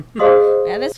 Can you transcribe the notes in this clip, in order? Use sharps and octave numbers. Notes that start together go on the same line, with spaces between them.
G#4 C5 D#5 F5 C6 D#6